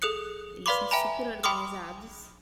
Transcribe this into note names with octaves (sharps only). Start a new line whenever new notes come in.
G#4 A4 D#6 F#6 C#7
B4 D5 F5 B5 C6 D6
E5 G5 G#5 A#5 B5
G5 B5 C6 D6 D#6 F6